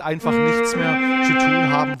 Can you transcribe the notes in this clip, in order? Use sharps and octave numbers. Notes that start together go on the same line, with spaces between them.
A#3
C4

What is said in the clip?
einfach nichts mehr zu tun haben